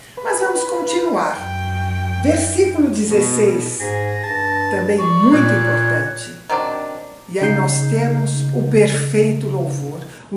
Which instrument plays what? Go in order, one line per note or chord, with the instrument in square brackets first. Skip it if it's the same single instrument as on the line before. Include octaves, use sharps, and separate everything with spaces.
[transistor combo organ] B4
[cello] F#2 G5
B2
[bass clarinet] G#2 [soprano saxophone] G#4 [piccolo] A#6
[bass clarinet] G2 [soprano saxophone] A5
[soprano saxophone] D5 [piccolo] C#6
[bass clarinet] A#2 [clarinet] C#5 [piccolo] F#6
[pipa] D#3 F#3 C4 D4
[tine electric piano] C#3 D#4 G6 C7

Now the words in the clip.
Mas vamos continuar. Versículo 16, também muito importante e aí nós temos o perfeito louvor, o